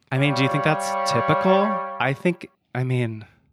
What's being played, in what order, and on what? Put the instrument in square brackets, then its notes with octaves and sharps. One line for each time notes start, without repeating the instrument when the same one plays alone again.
[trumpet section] G3 C#5 F5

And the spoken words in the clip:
I mean, do you think that's typical? I think, I mean,